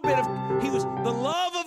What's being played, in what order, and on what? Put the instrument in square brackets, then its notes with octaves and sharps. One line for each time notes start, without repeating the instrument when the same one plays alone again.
[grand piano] C3 A5
G3
C3
C3
G3 G5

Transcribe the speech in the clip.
bit of, he was, the love